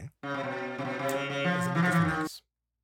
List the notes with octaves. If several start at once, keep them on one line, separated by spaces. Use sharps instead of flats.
C#3
C3
B2
C3
B2
C3
C#3
C#3
F3
E3
F3
E3
D#3